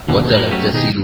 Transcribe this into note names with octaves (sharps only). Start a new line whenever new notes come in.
D#2 B2 D3 F3
A2 A#4 B5
F#3 A3 C#4 F#4 G4 B4
B2 D#3 D#4 F4 G4 G#4